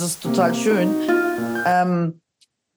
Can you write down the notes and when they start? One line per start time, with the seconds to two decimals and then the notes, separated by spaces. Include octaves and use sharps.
0.26 C3 A#3
0.71 D#4 F#4
1.08 F4
1.38 A#2
1.55 G6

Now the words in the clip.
ist total schön. Ähm,